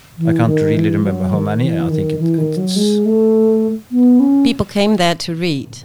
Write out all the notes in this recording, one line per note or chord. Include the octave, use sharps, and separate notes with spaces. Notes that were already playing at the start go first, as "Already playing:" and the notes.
E3
D#3
E3
F#3
D#3
E3
D#3
E3
D#3
F#3
G#3
A3
B3
C#4